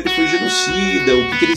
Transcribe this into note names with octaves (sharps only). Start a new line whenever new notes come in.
F#4
B3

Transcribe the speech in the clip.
ele foi genocida, o que, que ele